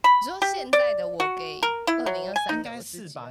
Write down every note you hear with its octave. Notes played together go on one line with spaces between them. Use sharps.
B5
G4
D5
F#4
A#4
E4
F#3
G#5
D#4